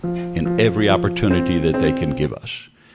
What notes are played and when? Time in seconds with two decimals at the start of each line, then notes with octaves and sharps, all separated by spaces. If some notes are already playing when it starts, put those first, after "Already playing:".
0.03 F3
0.45 F3
0.89 F3
1.30 C4
1.74 C4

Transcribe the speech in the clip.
in every opportunity that they can give us.